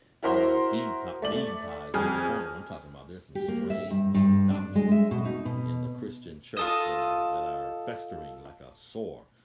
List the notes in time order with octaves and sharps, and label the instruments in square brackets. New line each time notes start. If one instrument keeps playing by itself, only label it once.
[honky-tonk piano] E4 F#4 A#4 C5 A#5 C6
A3 D5 F#7
F2 G#4 G#5 F6
[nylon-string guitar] G4
A#3
E5
G2
G2
D4
G#3
E5
B2
D#4
B2
[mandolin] F4 A4 D#5